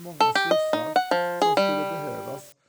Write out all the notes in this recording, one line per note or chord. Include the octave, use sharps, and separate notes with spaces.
A4
G4
D#5
D#4
F#5
F3
G#4
G3